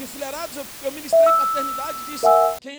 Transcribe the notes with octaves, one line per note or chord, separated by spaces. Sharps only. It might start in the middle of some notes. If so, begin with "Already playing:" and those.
E5
E6
A#4 E5 F#5 G#5 E6